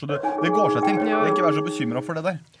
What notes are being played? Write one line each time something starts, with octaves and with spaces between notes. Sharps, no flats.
C#5
D#4 G#5
G#4
G#4
D#4
D#4 G5
C#5
G#4
D#4